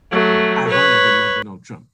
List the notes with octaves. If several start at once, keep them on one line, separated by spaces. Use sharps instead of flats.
F#3 A3
B4 C#5